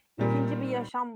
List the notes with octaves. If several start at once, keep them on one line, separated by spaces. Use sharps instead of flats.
A#2 D#3 G3 C4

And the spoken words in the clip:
ikinci bir yaşam